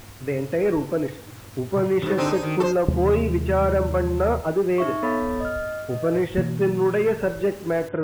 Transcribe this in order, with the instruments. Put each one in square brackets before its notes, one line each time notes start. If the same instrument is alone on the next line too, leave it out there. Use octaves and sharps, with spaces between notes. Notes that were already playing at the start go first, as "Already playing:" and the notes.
[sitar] F2 G#2
D3 C4 D#4
D#4
D#3
A4 C5
[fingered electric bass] D#2 C3 E3 G#3
[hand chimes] D#4 E5 C#6
B3 A4 C#5 B5 A6
D#5 F6
D#5
[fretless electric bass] B2 E3 A#3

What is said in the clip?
இந்த என்டையர் உபனிஷத் உபனிஷத்துக்குள்ள போய் விசாரம் பண்ணா அது வேறு. உபனிஷத்தினுடைய சப்ஜெக்ட் மேட்டர்